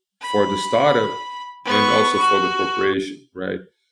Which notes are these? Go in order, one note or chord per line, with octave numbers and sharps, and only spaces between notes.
B5
B3 C#6
F#4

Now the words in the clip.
for the startup and also for the corporation right?